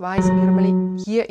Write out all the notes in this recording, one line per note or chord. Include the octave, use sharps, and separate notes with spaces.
F#3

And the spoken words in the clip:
weiß, Irmeli, hier